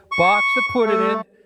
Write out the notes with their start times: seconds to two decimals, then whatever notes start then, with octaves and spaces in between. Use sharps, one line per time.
0.12 C#6
0.85 A3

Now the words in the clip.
box to put it in,